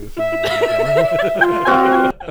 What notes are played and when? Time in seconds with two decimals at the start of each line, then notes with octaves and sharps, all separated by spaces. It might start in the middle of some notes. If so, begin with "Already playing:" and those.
0.19 E5
1.40 F4
1.67 C4 F#4 F5